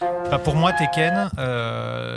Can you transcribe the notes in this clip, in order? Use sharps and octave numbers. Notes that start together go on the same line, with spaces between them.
F3
G#5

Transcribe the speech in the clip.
bah, pour moi, Tekken,